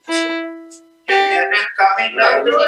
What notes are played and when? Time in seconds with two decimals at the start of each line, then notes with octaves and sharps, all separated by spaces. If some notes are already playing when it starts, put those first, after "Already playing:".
0.09 E4
1.09 G4